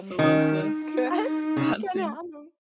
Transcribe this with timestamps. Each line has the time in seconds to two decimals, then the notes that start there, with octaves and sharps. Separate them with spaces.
0.19 D#3 C#4
0.54 D#4
0.88 D#4
1.56 C#3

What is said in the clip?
Sowas, ja. Okay. Keine Ahnung.